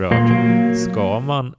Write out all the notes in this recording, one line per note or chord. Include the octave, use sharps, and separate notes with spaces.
A#2 A#3
F#3 A#3
F#3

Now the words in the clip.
rört Ska man